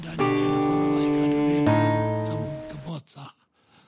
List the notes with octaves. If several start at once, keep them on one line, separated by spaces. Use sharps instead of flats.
B2 D3 G4
A2 D#4